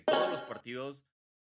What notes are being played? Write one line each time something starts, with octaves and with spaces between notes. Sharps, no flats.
D#4
C#4